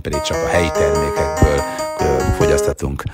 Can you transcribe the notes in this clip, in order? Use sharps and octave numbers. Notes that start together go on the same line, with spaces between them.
D#4
E3
D#3
G#3
D#4
D#3
C4
D#4
D#4
F#3
C#4
G#3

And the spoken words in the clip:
pedig csak a helyi termékekből fogyaszthatunk